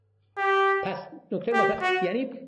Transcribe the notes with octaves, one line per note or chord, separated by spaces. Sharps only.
G4
G4
F#4